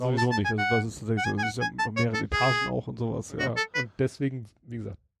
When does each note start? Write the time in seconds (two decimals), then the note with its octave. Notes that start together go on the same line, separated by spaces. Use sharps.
0.18 A5
0.31 A5
0.45 G#5
0.58 F#5
1.17 F#5
1.24 G#5
1.38 G#5
1.43 F#5
1.61 G#5
1.79 A5
1.97 C#5
2.14 A4
2.33 G#4
3.39 F#4
3.57 A4
3.75 B4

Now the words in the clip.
sowieso nicht. Also das ist tatsächlich so. Es ist ja auf mehreren Etagen auch und sowas. Ja. Ja. und deswegen, wie gesagt,